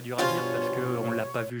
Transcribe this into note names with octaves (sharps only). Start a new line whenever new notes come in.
G2 B2 F3 C#4 F4 C#5